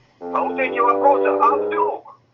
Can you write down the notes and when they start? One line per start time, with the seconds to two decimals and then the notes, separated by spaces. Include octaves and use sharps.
0.21 F2
0.67 G2
1.13 G2
1.36 G#2
1.59 G#2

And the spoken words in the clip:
а вот эти вопросы, а вдруг?